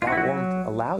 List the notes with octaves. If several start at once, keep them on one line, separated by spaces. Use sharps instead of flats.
F4
F#4
E4
F#4
F#3